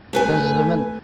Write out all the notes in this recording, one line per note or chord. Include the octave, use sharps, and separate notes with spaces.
A3 B4 G#5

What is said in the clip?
真实身份